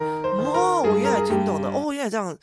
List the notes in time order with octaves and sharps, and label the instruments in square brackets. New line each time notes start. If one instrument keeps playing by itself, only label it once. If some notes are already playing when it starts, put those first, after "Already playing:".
Already playing: [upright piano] D#3 A#4
C5
D#3
C5
A#4
G2 G#4
A#4
G#4
G2 G4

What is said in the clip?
哦，我原来听懂了，哦，原来这样。